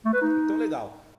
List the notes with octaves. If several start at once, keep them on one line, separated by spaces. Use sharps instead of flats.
A3
B4
D#4